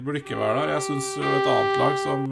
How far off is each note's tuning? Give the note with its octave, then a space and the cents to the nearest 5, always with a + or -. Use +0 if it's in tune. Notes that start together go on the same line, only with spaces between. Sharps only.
G4 -10
G4 +0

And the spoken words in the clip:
burde ikke være der. Jeg syns jo et annet lag som,